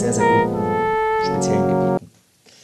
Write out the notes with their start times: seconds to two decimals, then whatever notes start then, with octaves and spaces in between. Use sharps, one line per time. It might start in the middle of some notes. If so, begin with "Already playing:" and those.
Already playing: A#2 F3 G#3 B3
0.20 A#4
0.54 A4
1.22 C#3 F#3 A#3